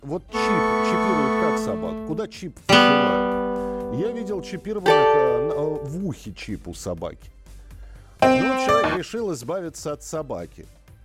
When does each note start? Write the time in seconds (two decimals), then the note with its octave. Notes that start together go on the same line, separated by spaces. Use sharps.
0.34 A3 B3 A4 C#6
2.69 G3 B3
4.86 G4 A4 D5
8.22 C4
8.69 D5
8.84 D#2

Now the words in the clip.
Вот чип, чипируют как собак? Куда чип вшивают? Я видел чипированных э, в ухе чип у собаки. Ну вот человек решил избавиться от собаки